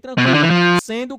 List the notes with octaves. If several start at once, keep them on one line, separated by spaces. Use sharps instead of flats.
B2
C3
D3
E3
F3